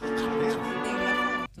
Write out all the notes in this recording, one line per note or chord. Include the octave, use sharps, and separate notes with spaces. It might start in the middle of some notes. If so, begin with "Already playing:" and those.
Already playing: D3 F3 A#3 C#4
A4
F#3 B3 D4 C#5
D5